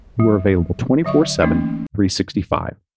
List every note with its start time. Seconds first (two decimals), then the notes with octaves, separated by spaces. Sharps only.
0.20 F#3
1.05 D3 F#3 D5 E5 C#6
1.42 E3 A3 A#3 C#4 D#4